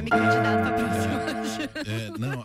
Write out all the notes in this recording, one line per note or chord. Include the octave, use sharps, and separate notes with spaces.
A2 F5 F6